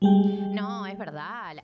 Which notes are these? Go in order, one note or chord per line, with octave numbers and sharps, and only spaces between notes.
G3 G#3 G5